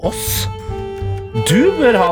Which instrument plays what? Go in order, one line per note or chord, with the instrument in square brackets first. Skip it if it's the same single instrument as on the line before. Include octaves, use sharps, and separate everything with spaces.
[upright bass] A2 [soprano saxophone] A4
[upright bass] A2
G2
[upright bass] A2 [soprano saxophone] G4
[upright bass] G2
[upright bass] G2 [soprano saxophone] A4
[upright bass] F#2 [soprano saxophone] B4
[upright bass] F#2 [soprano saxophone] A4
[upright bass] A2 [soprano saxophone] B4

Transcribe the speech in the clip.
oss. Du bør ha